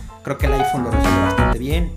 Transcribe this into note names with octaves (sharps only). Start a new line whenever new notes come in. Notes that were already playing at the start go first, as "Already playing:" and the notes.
G#4
F#5
E2
C#4
F#2
B4
B1